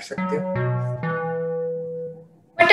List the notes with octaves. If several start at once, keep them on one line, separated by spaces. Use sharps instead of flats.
F#3
B2
E3